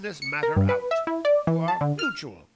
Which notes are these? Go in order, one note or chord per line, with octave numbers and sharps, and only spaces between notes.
C#7
A#4
G2
B4
E5
E4
D5
E3
A5
D3
F6